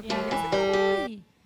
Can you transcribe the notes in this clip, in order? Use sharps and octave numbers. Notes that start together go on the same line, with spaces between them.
D#2
E3
G3
G4